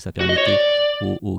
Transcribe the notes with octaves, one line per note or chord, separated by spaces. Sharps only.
F#4
D#5
C#5
D5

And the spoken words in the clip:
ça permettait aux,